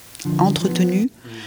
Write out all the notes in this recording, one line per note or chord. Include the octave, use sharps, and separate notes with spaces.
D3 F3
F3 B3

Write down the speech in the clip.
entretenue mmh.